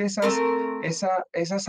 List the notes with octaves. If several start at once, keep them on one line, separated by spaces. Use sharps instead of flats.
A3 C4 A#4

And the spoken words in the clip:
esas, esas